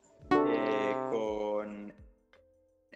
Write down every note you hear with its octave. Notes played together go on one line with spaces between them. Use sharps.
C3 D4 F#4 A4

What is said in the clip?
eh, con.